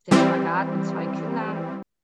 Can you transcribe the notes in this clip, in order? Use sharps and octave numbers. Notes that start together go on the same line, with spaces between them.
E3 G3 C4